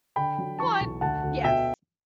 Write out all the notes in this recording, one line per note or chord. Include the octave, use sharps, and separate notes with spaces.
D3 G5 B5
F#3
E3 A5 C#6
B1
D2 F#5 A5
D2
B2 E5 G5